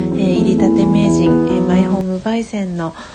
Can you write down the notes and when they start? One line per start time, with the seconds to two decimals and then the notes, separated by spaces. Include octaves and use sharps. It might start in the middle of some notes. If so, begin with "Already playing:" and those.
Already playing: E2 F#3
0.12 C4
0.36 A3
0.58 E3
0.81 E3
1.04 E4
1.26 B3
1.49 E2 F#3
1.72 F#3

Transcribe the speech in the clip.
えー、入りたて名人、えー、マイホーム焙煎の、